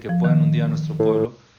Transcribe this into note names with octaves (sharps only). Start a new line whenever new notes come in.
F3
D#3
A2